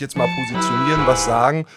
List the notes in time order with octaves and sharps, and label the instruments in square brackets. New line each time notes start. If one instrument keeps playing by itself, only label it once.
[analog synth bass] F3 [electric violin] A5 C#7
[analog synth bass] F#3 [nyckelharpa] E4 [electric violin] G4 B4
[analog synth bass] D1 [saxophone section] G#2